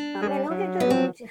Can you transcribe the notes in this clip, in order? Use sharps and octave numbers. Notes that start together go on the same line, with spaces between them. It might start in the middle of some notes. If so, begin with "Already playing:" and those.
Already playing: D4
G#3
G3
F#3
B3
C4